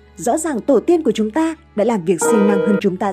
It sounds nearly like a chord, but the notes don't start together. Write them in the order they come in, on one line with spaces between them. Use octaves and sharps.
A#4 D#4 B4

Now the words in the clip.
rõ ràng tổ tiên của chúng ta đã làm việc siêng năng hơn chúng ta